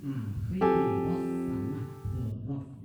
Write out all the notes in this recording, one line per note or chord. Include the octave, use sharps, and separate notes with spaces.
F2 G4 A4 G#5